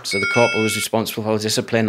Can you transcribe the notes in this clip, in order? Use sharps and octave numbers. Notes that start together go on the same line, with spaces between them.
C#7
F6
E7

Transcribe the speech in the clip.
So the corporal was responsible for discipline.